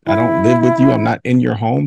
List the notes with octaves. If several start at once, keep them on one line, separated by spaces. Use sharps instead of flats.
E4